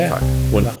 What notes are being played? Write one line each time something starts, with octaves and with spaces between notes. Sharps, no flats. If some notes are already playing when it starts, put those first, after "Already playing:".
Already playing: C3
C2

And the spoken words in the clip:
Ja, Tag, run klar.